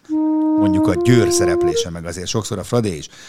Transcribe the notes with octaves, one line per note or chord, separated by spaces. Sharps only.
D#4
F4
A#4